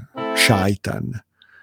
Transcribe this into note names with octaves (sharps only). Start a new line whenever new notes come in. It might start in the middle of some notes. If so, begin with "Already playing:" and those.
A3 C4 E4 A4